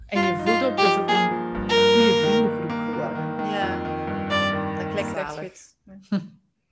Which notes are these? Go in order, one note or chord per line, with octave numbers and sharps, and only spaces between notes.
G2 F4
D#4
F4
D#4
G4
F3
A#3 G#4
F3
G2
A#4
G2
A#3
D#3
D#3
A#3
A#3
D#3
D#3
F2
D#3
G2
G2 D5
D#3
D#3
A#3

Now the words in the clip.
En je voelt ook, dat is ook een goede vriendengroep geworden. Ja, hè? ja. dat klikt echt goed.